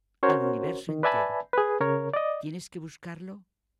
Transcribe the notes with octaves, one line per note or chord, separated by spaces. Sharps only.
C#4 F#4 A#4 C5 C#5
D#3
B4 D5 E5 G#5 A5 B5
G#4 B4
C#3 A#4 C#5
D5 D#5